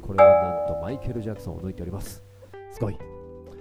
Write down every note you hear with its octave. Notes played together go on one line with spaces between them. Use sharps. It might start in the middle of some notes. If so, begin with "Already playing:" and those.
D5 F#5 G#5 D#6 E6